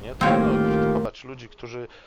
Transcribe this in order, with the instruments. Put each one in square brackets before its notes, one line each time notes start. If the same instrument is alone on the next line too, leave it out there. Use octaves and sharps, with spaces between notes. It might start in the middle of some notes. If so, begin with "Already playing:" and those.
[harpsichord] A2 [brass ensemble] D#3 F4 G4 [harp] A#3 [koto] C4 C#5